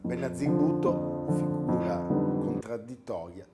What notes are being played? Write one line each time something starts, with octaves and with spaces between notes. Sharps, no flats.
F2
D3 F3
F2
D3 F3
F2
D3 G3 B3 D#4